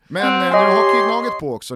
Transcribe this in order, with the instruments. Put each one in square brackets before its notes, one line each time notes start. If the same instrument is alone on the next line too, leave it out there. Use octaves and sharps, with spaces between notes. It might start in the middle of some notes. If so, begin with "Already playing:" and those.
[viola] C4 [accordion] F#5
[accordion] G4 C#5 G#5 [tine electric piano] D#5 [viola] C6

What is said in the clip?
Men eh, nu hakar ju Gnaget på också.